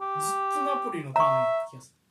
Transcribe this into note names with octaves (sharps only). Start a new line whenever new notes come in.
G4
E5 A#5 C#6